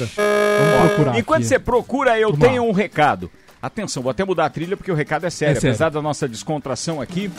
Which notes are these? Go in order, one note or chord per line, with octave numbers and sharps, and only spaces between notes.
G#3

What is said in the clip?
né? Vamos Ó, procurar Enquanto aqui. você procura, eu tenho um recado. Atenção, vou até mudar a trilha porque o recado é sério. É sério. Apesar da nossa descontração aqui,